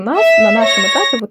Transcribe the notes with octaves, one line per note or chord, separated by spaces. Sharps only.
E5
C#5 A#6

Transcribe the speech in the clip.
нас на нашем этапе вот